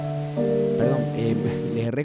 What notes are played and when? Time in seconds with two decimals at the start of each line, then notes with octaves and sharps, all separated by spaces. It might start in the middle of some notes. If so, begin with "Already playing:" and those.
Already playing: D3 E5
0.36 G3 A#3 D5
0.82 D3 D5
1.28 F#3 A#3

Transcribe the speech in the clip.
perdón, eh, le erré